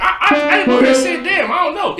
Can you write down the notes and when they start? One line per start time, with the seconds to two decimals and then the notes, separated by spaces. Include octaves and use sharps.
0.31 D4
0.67 B3
0.81 C4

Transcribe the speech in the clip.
I, I, I ain't go here and say, damn, I don't know.